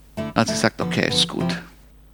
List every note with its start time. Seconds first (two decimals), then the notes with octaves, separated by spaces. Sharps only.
0.17 D3 A3 E4
0.48 D3 A3 E4
0.79 D3 F3 B3
1.09 D3 F3 B3
1.40 C3 F3 C4 E4